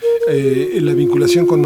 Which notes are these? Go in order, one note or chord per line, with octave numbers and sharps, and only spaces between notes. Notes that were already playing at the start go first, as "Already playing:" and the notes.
A#4
A#4
G#4
F#4
F4